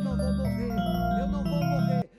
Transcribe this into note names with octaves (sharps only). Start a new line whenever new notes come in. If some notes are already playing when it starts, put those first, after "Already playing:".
Already playing: D3 G3 D5
D2
D5
G3
A#2 E5
A#1
F5
F3
E5
A#1 F5
G3
A#1
E3 E5
C3 F5
G3 E5